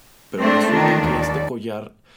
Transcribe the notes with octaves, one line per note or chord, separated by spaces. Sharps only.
G#3 A3 C4 D4
D#3 D4 F4
D#2 D5